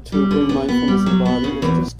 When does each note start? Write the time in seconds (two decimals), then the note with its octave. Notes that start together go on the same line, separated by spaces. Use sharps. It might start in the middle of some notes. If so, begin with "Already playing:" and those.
0.12 G3
0.31 D3
0.49 B3
0.69 B3
0.88 G3
1.06 F#3
1.25 B3
1.44 C#3
1.62 E2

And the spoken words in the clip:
to bring mindfulness of the body is just